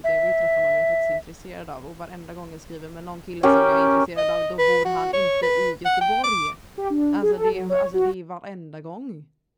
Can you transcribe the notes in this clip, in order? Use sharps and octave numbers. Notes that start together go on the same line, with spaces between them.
E5
C#4 G4 A#4
D#5
B4
F#4
C#5
B4
F#5
G5
D6
G4
D4
G#4
A4
F#3
C#5
F#4